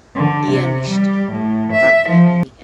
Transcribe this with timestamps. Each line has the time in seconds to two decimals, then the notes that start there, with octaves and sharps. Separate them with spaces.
0.15 D3
0.51 C3
0.88 G3
1.32 A2
1.72 E5
2.09 F3